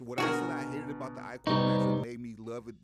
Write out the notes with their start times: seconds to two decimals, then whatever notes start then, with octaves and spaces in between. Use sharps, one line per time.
0.18 B2 D3 F#4 G#4 A#4
1.47 F1 C3 G3 B3 D#4 C#6